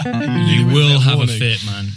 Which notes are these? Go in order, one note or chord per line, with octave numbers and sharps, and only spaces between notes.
B3
A#2
D4
B2
F3